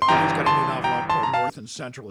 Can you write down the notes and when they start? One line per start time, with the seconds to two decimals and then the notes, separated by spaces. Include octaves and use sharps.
0.02 C6
0.08 G1 G2 E3 G5 A#5
0.46 A5 C6
0.84 G5 A#5
1.10 A5 C6
1.23 A#5
1.34 F5 A5